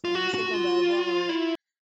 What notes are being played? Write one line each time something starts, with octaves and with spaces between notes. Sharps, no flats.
F4
F#4
F#4
F4
E4